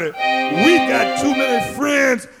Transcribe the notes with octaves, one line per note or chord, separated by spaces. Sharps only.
C4 G4 D#5 G5
D#5 G5
D5 F5
D#5 G5